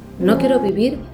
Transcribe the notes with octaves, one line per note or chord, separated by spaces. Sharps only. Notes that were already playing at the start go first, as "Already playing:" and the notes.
C4
C#4
F3